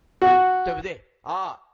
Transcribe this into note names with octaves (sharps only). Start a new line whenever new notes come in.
F#4